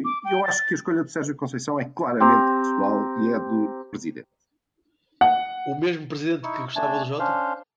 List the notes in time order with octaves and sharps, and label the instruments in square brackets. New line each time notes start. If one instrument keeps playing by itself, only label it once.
[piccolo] D6
G5
A6
[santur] C4 G4 C5 A#5
[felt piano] F#5
[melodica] D#4 E4 C#6
A3 D4 G#5 A5
C#4 D4 C5 F5